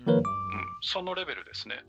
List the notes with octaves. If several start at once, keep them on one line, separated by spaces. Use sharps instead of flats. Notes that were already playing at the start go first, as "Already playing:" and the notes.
D#3 F3 A#3 A#4 B4 C#5
D6